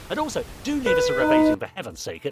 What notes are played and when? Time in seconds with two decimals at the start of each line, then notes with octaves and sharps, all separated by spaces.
0.86 B4
1.20 D#4